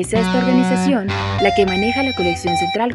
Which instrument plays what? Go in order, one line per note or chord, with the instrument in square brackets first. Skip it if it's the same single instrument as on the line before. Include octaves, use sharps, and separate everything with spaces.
[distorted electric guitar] F#3
G2
F5
G5
G5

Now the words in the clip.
es esta organización la que maneja la colección central